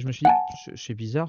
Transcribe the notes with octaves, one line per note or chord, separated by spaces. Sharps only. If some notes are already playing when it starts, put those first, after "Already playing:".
F#5 G#5 A5